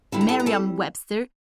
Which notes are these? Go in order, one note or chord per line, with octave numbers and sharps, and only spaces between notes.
D3 G3 C4 E4 A5
A#5
A4 A5
A#5
A4 A5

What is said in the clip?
Merriam-Webster